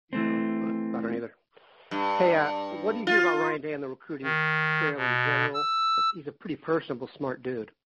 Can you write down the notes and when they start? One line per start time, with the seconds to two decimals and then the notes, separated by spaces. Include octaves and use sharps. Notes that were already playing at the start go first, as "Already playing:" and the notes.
0.13 E3 A3 C4
1.91 G2
3.07 F4
4.23 D#3
4.96 B2
5.54 E6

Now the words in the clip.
You know, but I don't either. Hey, uh, what do you hear about Ryan Day on the recruiting trail in general? He's a pretty personable, smart dude.